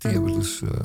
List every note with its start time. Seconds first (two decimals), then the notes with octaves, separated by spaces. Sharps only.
0.05 A3
0.10 F#3
0.15 E4